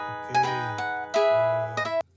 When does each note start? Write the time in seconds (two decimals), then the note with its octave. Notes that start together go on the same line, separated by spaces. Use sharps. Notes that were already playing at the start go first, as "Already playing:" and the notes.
Already playing: D#4 G#4 B4
0.35 G#5
0.43 D#4 G#4 B4 G5
0.78 F#5
1.14 E4 G#4 B4 E5
1.77 D#5
1.85 E4 E5